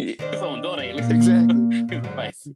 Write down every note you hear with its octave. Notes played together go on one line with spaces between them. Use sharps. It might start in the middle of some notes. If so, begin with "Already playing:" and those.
D#3 D4 C5
F2 G3
A#2 A#3
A#2
G#2 D3 F#3